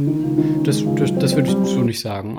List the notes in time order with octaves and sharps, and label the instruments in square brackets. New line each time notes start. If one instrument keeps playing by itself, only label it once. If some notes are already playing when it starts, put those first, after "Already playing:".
[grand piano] D#3
C#2
D#3
C#4
G#3
C#2
F#3
C4
C4
G3
G3